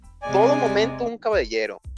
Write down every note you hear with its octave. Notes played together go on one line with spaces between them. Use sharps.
C3 G#3 D5 G#5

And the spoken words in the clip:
todo momento un caballero.